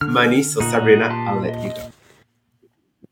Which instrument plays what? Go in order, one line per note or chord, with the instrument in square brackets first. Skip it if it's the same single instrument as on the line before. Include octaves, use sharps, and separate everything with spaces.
[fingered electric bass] D3 [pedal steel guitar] F6
[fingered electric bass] A#2 [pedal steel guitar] D#4 F#4 D#6
[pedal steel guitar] G4 A5 C6
D#5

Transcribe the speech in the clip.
money. So sabrina i'll let you go